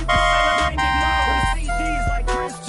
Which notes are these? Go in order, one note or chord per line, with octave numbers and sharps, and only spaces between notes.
D#5 F5 C6 C#6
G5 A#5 C6
F5
F#4 B4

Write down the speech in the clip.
you call that like Randy Moss. With the CDs like Chris